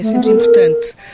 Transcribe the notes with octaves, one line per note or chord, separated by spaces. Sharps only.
A3
B3
A4
A#4